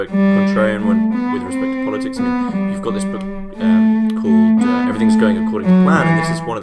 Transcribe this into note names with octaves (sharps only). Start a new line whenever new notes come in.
G3
A3
B3
C4
B3
G3
G3
A3
A3
B3
A3
F#3
E3